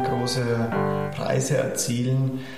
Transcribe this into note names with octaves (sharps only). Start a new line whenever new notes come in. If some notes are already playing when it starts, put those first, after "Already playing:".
Already playing: G4 G5
G2 D3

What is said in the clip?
große Preise erzielen,